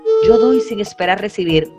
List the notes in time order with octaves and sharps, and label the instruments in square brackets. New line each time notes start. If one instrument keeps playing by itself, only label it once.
[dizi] A4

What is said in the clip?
yo doy sin esperar recibir.